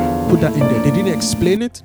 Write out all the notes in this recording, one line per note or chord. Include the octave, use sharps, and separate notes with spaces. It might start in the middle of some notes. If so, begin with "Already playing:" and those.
Already playing: E2 D3 F3 F5
A#2 A3 E4
A2 F3 A#3 D4 D5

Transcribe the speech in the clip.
put that in there. They didn't explain it.